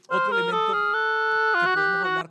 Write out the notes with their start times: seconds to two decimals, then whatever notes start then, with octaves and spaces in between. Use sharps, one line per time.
0.11 C5 F6
0.32 A#4 F6
0.52 A4 D#6
0.73 G#4 F6
0.93 A4 F#6
1.54 F4
1.66 F#4
1.76 G4
2.04 F#4